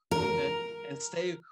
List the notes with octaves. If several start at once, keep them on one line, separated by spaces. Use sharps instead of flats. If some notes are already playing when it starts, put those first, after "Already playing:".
A#4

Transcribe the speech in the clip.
with it and stay